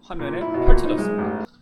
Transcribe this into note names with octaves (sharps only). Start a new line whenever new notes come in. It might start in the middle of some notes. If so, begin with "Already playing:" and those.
A#2
E4
B2
A#2
D#4
G#3
A1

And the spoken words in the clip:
화면에 펼쳐졌습니다.